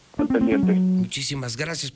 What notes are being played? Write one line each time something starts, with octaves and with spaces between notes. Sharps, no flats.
D4
C4
C4
C#4
F#3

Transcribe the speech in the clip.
al pendiente. Muchísimas gracias.